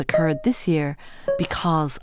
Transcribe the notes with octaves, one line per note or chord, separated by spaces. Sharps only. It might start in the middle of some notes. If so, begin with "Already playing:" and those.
D#5
C#5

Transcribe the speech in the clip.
occurred this year because